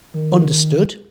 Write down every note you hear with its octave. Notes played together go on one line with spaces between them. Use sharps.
D#3